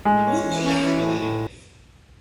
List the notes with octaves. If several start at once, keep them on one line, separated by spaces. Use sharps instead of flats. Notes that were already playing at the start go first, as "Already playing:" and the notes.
A2 G#3
C#4
E3
C#4
E3
A2
A2